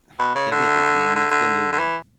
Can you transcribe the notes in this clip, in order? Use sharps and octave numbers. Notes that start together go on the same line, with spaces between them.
B2
C#3
D3
D3
D3
D3
E3